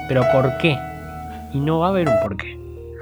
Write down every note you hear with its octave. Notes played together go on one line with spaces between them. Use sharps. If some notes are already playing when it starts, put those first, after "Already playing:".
Already playing: F#5
E5
F#5
E5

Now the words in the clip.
¿Pero por qué? Y no va a haber un por qué.